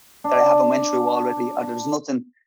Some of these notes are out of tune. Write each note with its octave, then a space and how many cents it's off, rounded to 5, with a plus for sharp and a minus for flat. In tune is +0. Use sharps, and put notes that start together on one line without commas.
D4 +5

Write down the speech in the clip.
that I haven't went through already. Or there's nothing